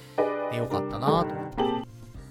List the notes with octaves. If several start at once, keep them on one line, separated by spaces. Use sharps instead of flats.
D4 G4 G#4 B4 D5 D#5
G3 D4 A#4
G2 D3 D#3
A#3 C4 G4 G#4 A5 F#7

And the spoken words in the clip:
ね、よかったなーと思って。